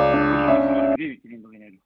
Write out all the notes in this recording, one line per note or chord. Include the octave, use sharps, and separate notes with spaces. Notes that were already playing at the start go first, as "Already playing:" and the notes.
Already playing: C#2 D5
D4
C#4 E5